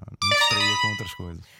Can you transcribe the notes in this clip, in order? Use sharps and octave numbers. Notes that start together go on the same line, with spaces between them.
D6
D5
A#5
D#6
B5